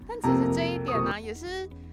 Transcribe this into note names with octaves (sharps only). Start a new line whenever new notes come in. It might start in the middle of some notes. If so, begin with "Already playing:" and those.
F2 C3 F3 A#3 A#5
D#6
C3 F3 A#3 C#6